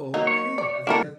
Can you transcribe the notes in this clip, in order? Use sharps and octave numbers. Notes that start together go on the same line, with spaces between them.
F#3 A#3 D#4
C#5
D5
A#3 D4 E4 A4 A#4